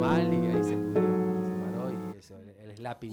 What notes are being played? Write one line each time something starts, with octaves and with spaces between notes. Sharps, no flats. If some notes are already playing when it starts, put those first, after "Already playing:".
Already playing: A2 F3 A3 B3
F3
G#2 G#4
F#3 A4